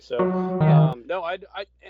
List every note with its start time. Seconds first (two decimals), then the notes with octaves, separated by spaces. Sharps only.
0.19 F#3
0.61 D#3